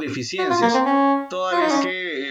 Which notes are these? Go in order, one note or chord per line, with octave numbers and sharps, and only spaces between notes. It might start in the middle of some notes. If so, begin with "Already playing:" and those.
F#4
F4
A#3
C4
C#4
F4
D#4
C#4